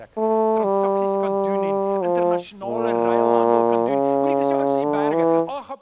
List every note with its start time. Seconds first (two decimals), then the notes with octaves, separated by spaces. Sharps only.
0.17 A3
0.64 G3
2.03 F3
2.65 A#2
3.88 C#3
4.82 D3
5.13 E3